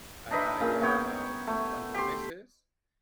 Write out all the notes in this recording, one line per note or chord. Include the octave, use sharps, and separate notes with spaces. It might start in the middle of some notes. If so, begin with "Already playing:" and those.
D4 D#4 B4 E5
A#2 C#3
B3 C#5 G5
A3
G4 C6